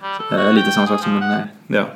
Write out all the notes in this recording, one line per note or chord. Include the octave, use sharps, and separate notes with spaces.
G3
A4
F#4
G5
G#4
F3
F#5